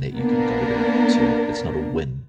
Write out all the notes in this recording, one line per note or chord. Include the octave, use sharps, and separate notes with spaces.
A#3 B3 D4 A#4